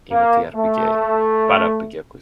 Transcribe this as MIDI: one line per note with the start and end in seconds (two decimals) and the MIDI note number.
0.11 0.38 58
0.55 1.89 57